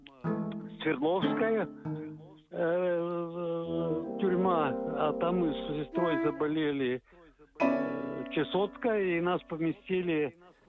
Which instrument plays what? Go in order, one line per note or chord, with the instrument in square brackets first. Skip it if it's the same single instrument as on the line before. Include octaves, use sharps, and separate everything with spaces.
[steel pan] E3 G#3 A3
D3 A3 C4 C#4 D#4 A4
D#3
[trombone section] E2 E4
G3 A#3 C4
[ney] E4
[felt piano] B3 C#4 D5 E5 B5 D#7